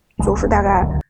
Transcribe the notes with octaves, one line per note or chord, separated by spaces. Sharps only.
F1 C2 G#3
E1 D#2
D#1
C#2 F#2 D3 F#3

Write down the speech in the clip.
就是大概